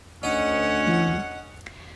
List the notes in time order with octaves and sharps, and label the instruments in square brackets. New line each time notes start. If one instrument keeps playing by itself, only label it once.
[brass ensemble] D2 [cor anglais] C#4 [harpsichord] D#4 [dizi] F#5